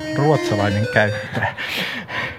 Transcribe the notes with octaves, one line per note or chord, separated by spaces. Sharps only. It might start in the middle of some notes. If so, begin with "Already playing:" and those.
Already playing: D#4 D#5
F4 F5
D#4 D#5
D4 D5
C5
B4
C5
C5